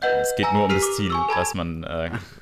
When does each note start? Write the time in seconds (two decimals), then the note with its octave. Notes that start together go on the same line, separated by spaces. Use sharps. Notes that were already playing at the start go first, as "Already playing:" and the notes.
0.02 B4 D#5 F#5 G6
0.43 G#5 A#5 E6 A#6
0.69 G4 A#4 F6 B6 C7 D#7
0.83 D6
1.10 G#5 C#6 E6
1.29 A4 A5 B5 G#6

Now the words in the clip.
Es geht nur um das Ziel, was man äh,